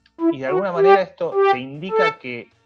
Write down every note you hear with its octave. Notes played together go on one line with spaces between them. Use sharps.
E4
F#4
G4
G4
A4